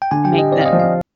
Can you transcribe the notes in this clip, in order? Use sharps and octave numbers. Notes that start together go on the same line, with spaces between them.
G5
D3 G#5
G5
G3
D#5
C4 D5
F5
D#5
F3
F5